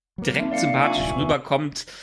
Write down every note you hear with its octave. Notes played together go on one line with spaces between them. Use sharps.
F#3 A#3
C4 D#4 E5
D5 F5 C#7
D4 F4 E5 G#5 C#6
D1 C2
E1 B3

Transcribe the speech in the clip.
direkt sympathisch rüberkommt.